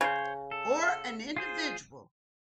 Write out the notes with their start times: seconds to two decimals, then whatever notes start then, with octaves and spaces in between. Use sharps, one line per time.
0.01 C#3 C5 C#5
0.51 A4
1.37 F4 G#4 C5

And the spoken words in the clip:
or an individual,